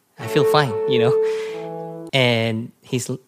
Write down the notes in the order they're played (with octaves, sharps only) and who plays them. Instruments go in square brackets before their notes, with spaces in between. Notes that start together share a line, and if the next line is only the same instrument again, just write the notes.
[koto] F#3 A3 F#4 [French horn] A4
[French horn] E3